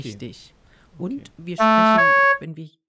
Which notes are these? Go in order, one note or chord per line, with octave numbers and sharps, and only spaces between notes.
A3
C#5